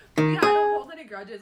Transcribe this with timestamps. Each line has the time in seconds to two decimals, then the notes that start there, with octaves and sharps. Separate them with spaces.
0.18 D#3
0.43 G#4